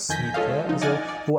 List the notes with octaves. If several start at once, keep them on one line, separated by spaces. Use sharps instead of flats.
F2 D#3 G#5 G6 A#6 B6
G#3 F4 A4 C#5 D#5 F5
F3 D#4
D5 D#5 F#5 G#5 F6 A6
D5